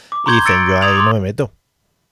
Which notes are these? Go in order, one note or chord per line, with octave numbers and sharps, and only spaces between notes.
D6
A#5 C6 C#6 G6 G#6 G7
E6 A6 C#7 D7
D#6 G#6 F7 F#7
C6 D6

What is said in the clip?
y dicen, yo ahí no me meto.